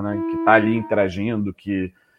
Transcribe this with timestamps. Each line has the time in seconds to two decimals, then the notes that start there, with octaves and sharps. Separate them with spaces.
0.10 E4
0.73 D#4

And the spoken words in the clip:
né? Que está ali interagindo, que,